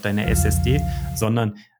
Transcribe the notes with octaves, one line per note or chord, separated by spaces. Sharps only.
B1 E2 C#3 F3 F5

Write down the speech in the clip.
deiner SSD, sondern